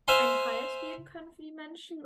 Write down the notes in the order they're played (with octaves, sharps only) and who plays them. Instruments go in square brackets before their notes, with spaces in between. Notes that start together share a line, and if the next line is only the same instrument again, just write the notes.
[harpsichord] C5 E5 F5 G#5 C6